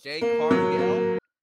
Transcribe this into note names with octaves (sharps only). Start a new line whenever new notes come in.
A#3
F#3
A#3